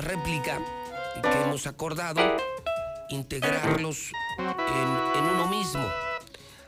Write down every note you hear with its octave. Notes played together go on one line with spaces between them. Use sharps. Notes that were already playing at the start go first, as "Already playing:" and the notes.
B3 A#5
C5 F5
C4 D4 B4 C#5 D5 F5 A5
E4 G4 G#4 A#4 D5 F#5
C5
E5
B3 C#4 D#5
A2 C3 D#3
A#5
F#3 C4 F#4
E4 B4
B4 E5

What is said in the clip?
réplica que hemos acordado, integrarlos en, en uno mismo.